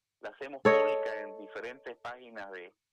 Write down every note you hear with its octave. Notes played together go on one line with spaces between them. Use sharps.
A4 C#5 D#5